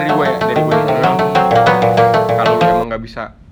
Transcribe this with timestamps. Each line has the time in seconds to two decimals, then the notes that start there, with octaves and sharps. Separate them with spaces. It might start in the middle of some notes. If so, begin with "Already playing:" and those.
Already playing: F3
0.09 F#3 A3
0.25 A3
0.41 A3
0.56 D#3
0.71 A3 A#3
0.88 C3
1.03 F#3
1.19 A3
1.35 F#3 C4
1.51 A#2 A#3
1.66 F#3 B3
1.82 A#2
1.97 A#2 A#3
2.14 A3
2.29 A#2
2.46 A3
2.61 F3